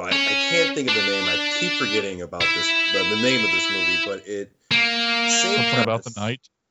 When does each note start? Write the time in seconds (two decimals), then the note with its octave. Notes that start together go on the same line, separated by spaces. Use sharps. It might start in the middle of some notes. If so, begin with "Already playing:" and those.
0.12 C#4
0.89 D4
2.41 E4
4.71 A#3